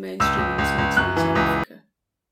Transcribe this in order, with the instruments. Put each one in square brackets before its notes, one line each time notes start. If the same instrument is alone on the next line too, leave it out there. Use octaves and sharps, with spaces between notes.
[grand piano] C#2 E6
C#2
C#2
C#2
F#2 F#6
E3
C#2